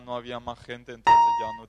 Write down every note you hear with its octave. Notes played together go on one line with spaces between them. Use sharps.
A#5